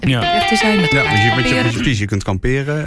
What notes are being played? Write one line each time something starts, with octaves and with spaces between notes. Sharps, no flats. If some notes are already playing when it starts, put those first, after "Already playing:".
F4
G4
A4
A4
G4
E4